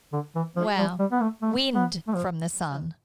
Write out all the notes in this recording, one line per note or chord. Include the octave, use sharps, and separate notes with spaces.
D3
E3
F3
G3
G3
B3
A3
A3
B3
A3
F3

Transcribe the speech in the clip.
wow. Wind from the sun.